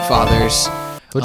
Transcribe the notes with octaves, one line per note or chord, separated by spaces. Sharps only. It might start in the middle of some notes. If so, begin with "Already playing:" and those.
Already playing: F3 A5
D3
A5
D3
E4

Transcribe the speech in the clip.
fathers. Which